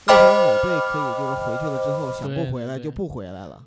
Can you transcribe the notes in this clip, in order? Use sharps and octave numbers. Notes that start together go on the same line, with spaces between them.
C5 D#5 G5 B5 D6 F6